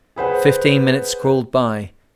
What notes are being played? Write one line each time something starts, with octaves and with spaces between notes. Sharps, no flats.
G#4 B4 C5 F#5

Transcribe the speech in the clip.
Fifteen minutes crawled by,